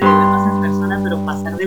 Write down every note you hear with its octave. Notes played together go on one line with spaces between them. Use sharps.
G2 C6